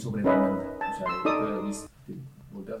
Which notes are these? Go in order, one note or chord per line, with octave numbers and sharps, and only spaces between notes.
C#4 D#4 A#4 B4 D#5 E5
A5
C6 E6
D#4 A4 D5 D#6